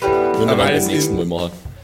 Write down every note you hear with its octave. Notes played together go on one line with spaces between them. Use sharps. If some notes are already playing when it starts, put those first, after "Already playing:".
A2 E3 G3 B3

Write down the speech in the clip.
Wenn wir dann beim nächsten Mal machen.